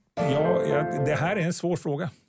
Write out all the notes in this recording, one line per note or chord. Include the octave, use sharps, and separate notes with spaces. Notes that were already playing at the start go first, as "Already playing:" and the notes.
F2 C3 D#3 A3 D5 F5
A4 C5
F4 A4
A4 C5